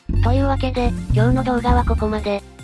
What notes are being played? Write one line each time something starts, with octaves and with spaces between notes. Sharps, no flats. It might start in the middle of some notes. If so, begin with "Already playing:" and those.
F#1 F4
F3
B2
A3
F#1 D2
D2